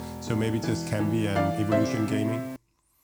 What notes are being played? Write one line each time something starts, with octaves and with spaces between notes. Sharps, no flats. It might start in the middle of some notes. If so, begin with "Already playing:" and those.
Already playing: E1
E1
E3
E3
E3 D5 F5
C3 C5 E5
C3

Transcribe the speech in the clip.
so maybe just Kambi and Evolution Gaming.